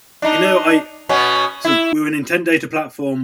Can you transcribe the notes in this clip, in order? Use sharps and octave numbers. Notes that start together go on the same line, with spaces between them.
D4 D#4
B2 B3 C#4
E4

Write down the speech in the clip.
you know, I so we're an intent data platform.